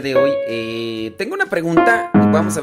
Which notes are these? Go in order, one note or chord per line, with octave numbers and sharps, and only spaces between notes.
C#5
F4
G#2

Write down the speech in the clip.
de hoy, eh, tengo una pregunta. Vamos a